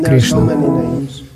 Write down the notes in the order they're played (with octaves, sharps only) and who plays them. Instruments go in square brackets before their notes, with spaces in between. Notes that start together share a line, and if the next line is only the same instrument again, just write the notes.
[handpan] E3 G#3 B3
[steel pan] A4
B4
E4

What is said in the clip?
Кришна. names.